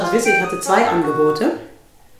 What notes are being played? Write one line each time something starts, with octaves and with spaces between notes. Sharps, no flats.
F4
G5
D#6
C#4
A4
F#4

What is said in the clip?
das Witzige, ich hatte zwei Angebote